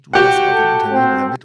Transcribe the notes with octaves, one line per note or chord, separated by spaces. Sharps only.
F#4 G4 F#5
A4
C4